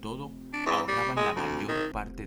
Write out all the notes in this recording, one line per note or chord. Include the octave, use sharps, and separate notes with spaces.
D4
E2
G3
G#3
D2
D#3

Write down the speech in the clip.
todo, ahorraban la mayor parte